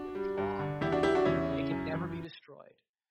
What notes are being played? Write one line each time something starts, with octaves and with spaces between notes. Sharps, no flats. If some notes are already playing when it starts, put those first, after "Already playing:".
Already playing: D4 F#4
G3
G2
D3
E2 E4 G4
D4 F#4
F#3 E4 G4
D4 F#4
E2 C#4 E4
C#3
F#2
E3